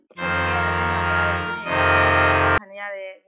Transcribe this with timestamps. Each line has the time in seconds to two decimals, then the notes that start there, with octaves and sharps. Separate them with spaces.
0.17 F2 D#3 C5
0.54 A#4
1.65 F2 C3 D#3 D#5